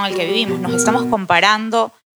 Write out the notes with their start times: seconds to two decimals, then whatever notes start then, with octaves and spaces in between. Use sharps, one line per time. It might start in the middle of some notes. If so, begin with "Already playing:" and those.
0.10 G3 F#4
0.28 G3 G4
0.47 B2 G4
0.66 B2 A#4
0.85 B2